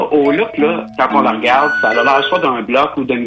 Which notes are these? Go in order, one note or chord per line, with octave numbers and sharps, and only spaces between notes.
D#5 E5
A3
A3 D#4
F#6
G#4 A#4 D5